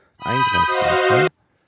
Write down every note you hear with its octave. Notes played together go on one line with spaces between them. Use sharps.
B5 D#6 G6
F#4 C5 D#5 F5